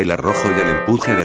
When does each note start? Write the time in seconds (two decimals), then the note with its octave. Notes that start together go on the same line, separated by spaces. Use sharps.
0.28 E2 C3 F3 C4 G4
1.02 A2 G3 D4 A4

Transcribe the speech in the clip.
El arrojo y el empuje de